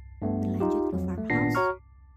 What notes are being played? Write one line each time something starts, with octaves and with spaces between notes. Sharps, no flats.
G2 A3 B3
D#4 F4 G4
F2 F#3
A3
G#1 A#2 B3 D4 A#6 C7
F#4 C#5 A#5 C#6 F6